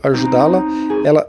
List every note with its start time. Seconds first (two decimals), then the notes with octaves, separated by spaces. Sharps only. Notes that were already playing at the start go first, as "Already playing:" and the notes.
0.14 C4 D#4
0.90 G#4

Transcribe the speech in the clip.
ajudá-la, ela